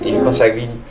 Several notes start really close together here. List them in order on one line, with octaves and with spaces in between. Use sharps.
F4 C5 D5 G#4 C4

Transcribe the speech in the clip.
Ele consegue